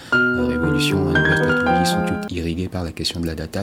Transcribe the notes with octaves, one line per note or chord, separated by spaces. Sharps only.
B2 F6
B3
D3
G3
D#3 G6
G#6
G6
B3
F6
F3 G5
G#3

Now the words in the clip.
révolutions dans les nouvelles technologies sont toutes irriguées par la question de la data.